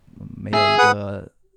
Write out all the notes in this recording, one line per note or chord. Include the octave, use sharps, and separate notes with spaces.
G#4 E5
B4 F#5 D#6